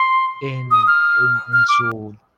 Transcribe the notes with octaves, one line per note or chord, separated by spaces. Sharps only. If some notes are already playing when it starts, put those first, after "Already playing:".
Already playing: C6
D#6
F6
F6
D6